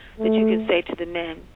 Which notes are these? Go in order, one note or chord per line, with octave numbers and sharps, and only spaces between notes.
A3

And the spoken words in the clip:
that you can say to the men